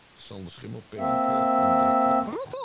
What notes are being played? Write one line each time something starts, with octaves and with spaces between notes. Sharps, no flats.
A#3 C4 E5